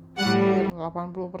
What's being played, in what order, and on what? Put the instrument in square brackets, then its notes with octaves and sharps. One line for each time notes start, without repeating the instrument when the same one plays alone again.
[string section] A2 G3 F#5